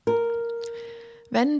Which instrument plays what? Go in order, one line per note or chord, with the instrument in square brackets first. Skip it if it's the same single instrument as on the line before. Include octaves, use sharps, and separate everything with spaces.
[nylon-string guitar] A#4